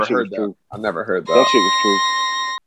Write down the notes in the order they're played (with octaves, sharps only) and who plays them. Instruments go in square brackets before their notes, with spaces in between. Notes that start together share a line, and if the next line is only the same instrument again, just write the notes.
[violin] C6 A#6